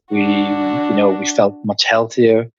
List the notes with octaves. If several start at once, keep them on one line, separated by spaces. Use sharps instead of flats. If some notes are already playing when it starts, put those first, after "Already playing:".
D4 F#4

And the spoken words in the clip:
We, you know, we felt much healthier.